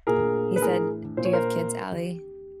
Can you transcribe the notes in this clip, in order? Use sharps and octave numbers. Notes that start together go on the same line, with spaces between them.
A#2 G#4 A#4
B4
A2 E3 G#4 A#4
A#2 C5
C#5
A#4 C5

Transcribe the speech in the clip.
He said, Do you have kids, Ally?